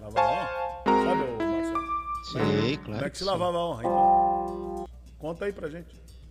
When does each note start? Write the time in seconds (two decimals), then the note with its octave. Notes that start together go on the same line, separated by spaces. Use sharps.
0.16 C5 F5 G#5 A5 C#6
0.86 G#3 C4 F#4 A#4 A#5
1.40 E4
1.75 D6
2.40 D3 F#3 G#3
3.84 F3 G3 F4